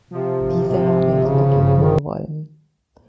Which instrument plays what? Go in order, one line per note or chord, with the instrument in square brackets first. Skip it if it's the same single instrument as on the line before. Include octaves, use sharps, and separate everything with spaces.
[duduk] C3 [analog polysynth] F3
[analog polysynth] G#1
[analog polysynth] G#1 [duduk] C3
[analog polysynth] G#1
[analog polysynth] G#1 [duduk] C#3
[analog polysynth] G2
[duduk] D#3 [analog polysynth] F3